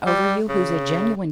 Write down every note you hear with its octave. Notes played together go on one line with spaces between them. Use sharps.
G3
C#3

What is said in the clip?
over you who's a genuine